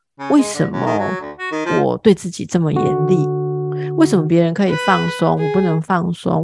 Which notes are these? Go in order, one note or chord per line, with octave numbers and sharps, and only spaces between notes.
C#3
G#3
D3
F#2
D#3
F#3
D2
F#4
D#3
F3
D3 F#4
B4
G#4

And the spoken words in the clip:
为什么我对自己这么严厉？为什么别人可以放松，我不能放松？